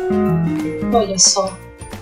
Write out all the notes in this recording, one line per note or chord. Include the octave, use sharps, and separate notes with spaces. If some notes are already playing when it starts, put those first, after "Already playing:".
Already playing: F#4
G#3
E3
D#4
A#4
G#3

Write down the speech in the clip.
Olha só.